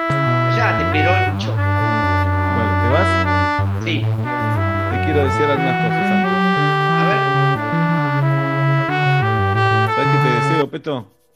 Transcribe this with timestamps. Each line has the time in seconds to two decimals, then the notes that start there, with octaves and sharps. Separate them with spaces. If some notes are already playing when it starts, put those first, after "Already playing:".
Already playing: E4
0.10 C#3
0.27 B2
0.60 A2
0.78 E2
0.86 F#2
0.93 G2 F#4
1.09 G2
1.26 G2
1.43 A2
1.58 G2 D4
1.81 A2
2.03 F#2
2.25 D4
2.91 E4
3.25 D4
3.58 G2
3.81 A2
4.02 A2
4.18 A2
4.24 B2 D4
4.41 A2
4.57 G2 E4
4.74 G2
4.90 F#2 F#4
5.13 F#2
5.24 A4
5.34 A2
5.56 E3 F#4
5.79 E3
5.90 F#4
6.01 G3
6.23 F#3 G4
6.57 D3
6.89 E3
7.12 C#3
7.34 C#3
7.55 A2 D4
7.72 E3
7.89 E3
7.98 D3
8.06 C#3
8.22 E4
8.88 D3 F#4
9.06 C#3
9.22 A2 G4
9.39 G2
9.54 A2 G4
9.71 A2
9.88 A4
10.05 C#3
10.21 D3
10.37 C#3